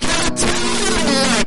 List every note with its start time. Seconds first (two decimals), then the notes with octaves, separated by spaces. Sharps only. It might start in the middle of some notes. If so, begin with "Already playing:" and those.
0.01 B2 D#3 F#3
0.37 F4 C#6
0.58 E2 A#2 C6
0.85 C#3 G#3 A#3 A4
1.00 F#3 A#3 B5